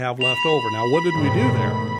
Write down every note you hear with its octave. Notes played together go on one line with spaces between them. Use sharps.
B5 F7
E2 G#2 B2 D#3 A3